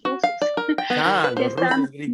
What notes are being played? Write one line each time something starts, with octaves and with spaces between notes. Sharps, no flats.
F#4
F5
D5
A#4
G5
B3
D#3
B4
C5
C5
B5